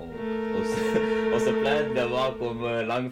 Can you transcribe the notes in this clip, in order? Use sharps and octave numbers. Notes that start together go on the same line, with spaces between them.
A3 A#4